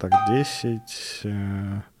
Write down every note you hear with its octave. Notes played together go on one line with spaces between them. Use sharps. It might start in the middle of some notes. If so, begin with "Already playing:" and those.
G5 D#6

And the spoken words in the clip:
Так, 10...